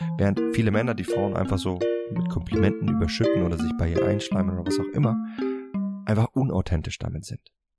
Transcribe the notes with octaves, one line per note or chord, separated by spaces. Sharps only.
E3
A#3 E4 A#4
A#3
F4 A#4 D5
C4
F4 A#4 D5
F3
A3 E4 A4
A3
E4 G4 D5
A#3
E4 G4 C5
G3
D4 G4
A3
C4 G4
G3